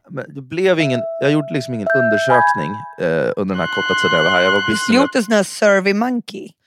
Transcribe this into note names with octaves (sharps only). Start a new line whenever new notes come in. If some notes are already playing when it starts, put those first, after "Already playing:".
E5
E5 G6
G#5 B5 G6 G#6
C6 F#6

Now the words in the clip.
Men det blev ingen, jag gjorde liksom ingen undersökning eh, under den här korta tiden jag var här. Jag var busy gjort en sån här survey monkey.